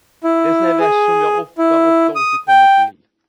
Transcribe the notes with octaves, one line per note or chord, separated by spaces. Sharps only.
E4
G#4
E4
D#6
G5